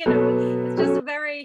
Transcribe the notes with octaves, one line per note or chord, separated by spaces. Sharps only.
B2 F#3 B3 A4
F#3 C#4 A4 C#5